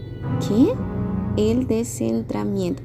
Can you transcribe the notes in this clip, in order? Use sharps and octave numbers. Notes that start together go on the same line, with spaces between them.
A#2 C#3 E3 G#3 B3 C4
B1 F#2 A#2 F#3 G#3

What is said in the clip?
¿Qué? El descentramiento.